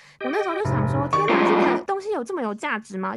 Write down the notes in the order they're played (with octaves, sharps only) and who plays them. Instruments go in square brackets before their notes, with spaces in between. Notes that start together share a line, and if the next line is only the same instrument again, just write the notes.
[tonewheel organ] G4 D#5 G5
[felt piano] F1 [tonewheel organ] G#2 C3
[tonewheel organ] D#3 G4 D5 [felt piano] C#6
[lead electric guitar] A2 F3 [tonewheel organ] G3 G#3 C#4